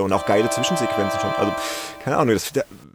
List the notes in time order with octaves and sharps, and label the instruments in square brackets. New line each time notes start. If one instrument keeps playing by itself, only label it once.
[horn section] D#4 E4 C5 D5 E5 G5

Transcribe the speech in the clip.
und auch geile Zwischensequenzen schon. Also, keine Ahnung, das, der,